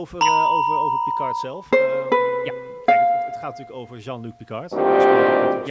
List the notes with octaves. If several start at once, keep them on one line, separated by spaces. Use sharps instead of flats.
A#5 B5
C5
B4
F5
D2 G2 A#2 D#3 C4 G4